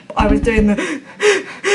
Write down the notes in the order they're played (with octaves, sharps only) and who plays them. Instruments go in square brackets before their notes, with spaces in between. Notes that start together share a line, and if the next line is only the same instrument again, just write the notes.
[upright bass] D4
C#4
C#4
C#4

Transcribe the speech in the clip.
I was doing the